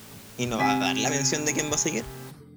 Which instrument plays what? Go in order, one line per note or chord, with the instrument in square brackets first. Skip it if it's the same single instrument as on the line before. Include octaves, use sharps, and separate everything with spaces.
[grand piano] C3 G#5 B6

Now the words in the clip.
¿Y no va a dar la mención de quién va a seguir?